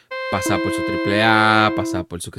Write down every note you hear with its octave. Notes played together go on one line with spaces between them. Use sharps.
C5
E4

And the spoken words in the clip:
pasar por su triple A, pasar por su que